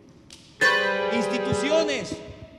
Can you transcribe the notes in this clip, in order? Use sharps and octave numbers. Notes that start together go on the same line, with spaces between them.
G3 G#4 B4 C5 C#6 A6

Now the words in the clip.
Instituciones,